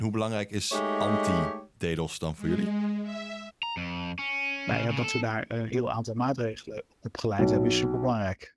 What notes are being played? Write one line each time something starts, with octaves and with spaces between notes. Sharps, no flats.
G#3 A3 D#4 G4 C#5
G#3
E5
A#5
F2
C#4
C#3
C#3
A4
B1